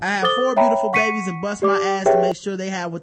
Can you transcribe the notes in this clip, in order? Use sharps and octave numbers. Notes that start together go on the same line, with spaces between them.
A4 C5 D6 D#6 A6 G7
C#5 E5 G5 A#5 B5
F#5 C#6 B6 C#7 D#7
G4 D5 D6
G4 G#4 B4 C#5 E5 G5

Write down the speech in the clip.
I have four beautiful babies and bust my ass to make sure they have what